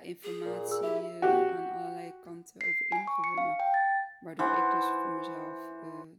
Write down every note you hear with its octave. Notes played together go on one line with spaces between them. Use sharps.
G#4
A#2
G#4 E6
E4 G4
F#4 G4
C7
G#5
C#6
C#7
F5
G5
A6
E3 C5 F#5